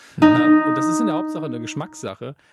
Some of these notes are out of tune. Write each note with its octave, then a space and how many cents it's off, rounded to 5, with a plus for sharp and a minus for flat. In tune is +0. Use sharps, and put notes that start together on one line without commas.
D#4 -5